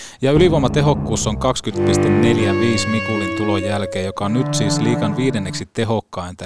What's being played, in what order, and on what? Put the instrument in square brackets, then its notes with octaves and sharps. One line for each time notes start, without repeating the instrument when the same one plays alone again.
[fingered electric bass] F#1 D2 G#2 C#3
C2
[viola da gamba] G2 D3 [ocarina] F4
[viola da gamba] C#5
[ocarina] E4
C#5
[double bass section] D3 E3